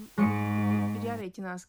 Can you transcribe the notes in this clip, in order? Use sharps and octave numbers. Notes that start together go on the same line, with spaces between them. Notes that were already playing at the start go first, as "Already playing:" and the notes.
G#2 G#3 C#6 C#7